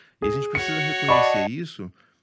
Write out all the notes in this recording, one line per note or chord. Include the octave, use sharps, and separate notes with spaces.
G#4
F#4 C#5 C#7
D5 D#5 F#5 A5 B5 C#6